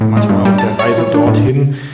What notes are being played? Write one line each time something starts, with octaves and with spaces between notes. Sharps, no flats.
A2
G#3
G2
G3
A5
C#5
E3
D4
A2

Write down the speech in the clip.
manchmal auf der Reise dorthin,